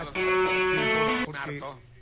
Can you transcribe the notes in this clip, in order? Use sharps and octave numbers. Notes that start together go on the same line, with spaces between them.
F#3
F#3
A3
B3